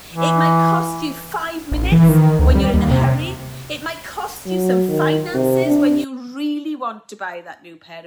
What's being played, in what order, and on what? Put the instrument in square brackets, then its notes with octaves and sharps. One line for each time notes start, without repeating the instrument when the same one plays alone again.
[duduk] E3
[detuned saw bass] A1
E3
D#3
D2
G3
D#2
C3
[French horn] F#3
D#3
C3
D4